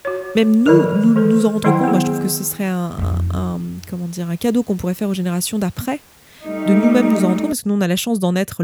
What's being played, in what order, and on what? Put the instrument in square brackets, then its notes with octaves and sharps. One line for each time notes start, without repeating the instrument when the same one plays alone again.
[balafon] F#4 C#5
D#3 F3 F#3 A4 A#4
E3 A4 B4
D#3 F#3 E4 C5 F#5 G5
B3 G#4
[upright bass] F2 D#4
[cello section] G3 A3 D#4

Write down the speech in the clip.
même nous, nous nous en rendre compte, moi je trouve que ce serait un, comment dire, un cadeau qu'on pourrait faire aux générations d'après, de nous-mêmes nous en rendre compte, parce que nous on a la chance d'en être